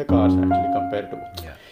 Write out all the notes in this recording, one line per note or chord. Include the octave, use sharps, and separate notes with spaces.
F#2
F5